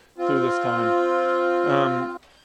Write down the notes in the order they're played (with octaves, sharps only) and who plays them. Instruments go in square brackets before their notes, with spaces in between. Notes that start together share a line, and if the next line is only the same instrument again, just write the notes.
[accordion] C4 F4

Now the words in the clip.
through this time. Um,